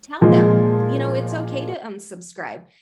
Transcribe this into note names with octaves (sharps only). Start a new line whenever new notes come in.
A#2 F3 G#3